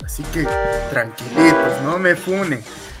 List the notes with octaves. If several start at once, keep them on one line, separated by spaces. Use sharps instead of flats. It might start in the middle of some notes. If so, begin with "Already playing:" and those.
G4 A#4 D5
A#3 C#4 E4 G4 B4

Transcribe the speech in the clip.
Así que tranquilitos, no me funen.